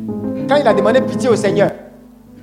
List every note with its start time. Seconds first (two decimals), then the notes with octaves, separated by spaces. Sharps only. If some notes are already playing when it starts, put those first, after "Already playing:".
Already playing: A2
0.08 G#3
0.24 C4
0.39 D3
0.54 G#3
0.69 B3 C5
0.84 A2
1.00 G#3
1.15 A3
1.31 C3
1.46 E3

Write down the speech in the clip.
Quand il a demandé pitié au Seigneur,